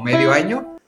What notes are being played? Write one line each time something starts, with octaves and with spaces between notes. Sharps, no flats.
E4